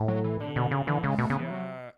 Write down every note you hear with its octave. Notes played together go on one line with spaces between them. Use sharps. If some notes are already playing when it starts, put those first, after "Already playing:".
Already playing: A2
F#3
E3
D3
B2 D3
C#3
D3 E3
C#3 G#3
B2 A3
C#3 B3
E3
F#3